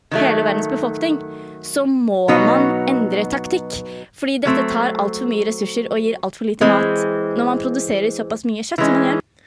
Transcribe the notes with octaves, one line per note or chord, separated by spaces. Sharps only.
D#3 F#3 A3
B2 F#3 B3 D#4
F#3 A3 C4
E3 G#3 C4
E3 G#3 C#4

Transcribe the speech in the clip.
hele verdens befolkning, så må man endre taktikk. Fordi dette tar altfor mye ressurser og gir altfor lite mat når man produserer såpass mye kjøtt som man gjør.